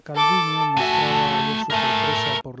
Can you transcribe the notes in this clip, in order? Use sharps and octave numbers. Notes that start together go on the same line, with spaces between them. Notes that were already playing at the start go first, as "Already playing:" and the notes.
A4 A5 D6
A3 F#4 E5 G#5
A3 A#4 G#5